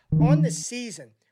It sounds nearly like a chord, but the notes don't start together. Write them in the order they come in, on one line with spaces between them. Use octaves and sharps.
D#3 E3 D4